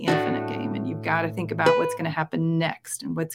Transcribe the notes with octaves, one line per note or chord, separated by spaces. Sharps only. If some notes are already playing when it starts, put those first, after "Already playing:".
A2 A3 D4 F#4
B4